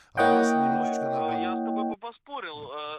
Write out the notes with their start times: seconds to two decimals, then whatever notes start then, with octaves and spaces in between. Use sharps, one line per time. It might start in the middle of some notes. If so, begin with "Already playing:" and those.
0.17 A#3 E4 C#5 D#5 F#5 G5